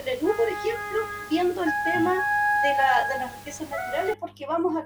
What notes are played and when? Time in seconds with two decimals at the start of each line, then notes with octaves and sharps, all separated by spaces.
0.25 G#4
1.67 G#5
1.84 G#5
2.19 G#5
3.73 E5
3.78 F#5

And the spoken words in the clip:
Lerú, por ejemplo, viendo el tema de, la, de, las riquezas naturales porque vamos a